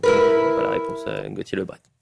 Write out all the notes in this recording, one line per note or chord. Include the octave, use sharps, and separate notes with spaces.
E4 A#4 B4